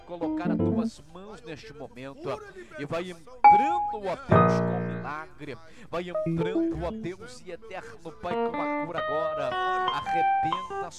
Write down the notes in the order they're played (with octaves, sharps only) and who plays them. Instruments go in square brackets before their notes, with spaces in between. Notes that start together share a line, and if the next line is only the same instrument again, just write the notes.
[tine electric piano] D#4
F3 A3 D4
G2 F3 B3 E4 A4
A3 A#3
[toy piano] G#5
[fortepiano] A#1 D#6
[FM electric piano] D#5
E3
A4
E4
C2
A3
[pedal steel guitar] A#3
D4
D#5
F#4
C6
G5
C6
G4